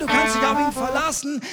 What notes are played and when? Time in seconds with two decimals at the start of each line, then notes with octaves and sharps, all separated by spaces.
0.09 A3 D4
0.53 D4
0.75 C4